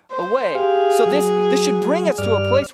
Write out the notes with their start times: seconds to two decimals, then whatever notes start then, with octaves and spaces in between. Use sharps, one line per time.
0.11 C5
0.55 G4 G#4 F5
1.06 F#3
2.18 G2 D5 F6